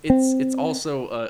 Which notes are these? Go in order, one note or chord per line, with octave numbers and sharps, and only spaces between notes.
C4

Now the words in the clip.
it's it's also a,